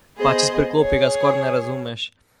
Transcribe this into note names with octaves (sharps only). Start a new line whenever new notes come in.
B3 G#4 C5 D#5
G#4 C#5